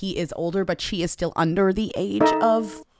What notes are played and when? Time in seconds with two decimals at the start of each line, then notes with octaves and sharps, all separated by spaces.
2.20 D#4 A4 D#5 E5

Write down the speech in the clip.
he is older, but she is still under the age of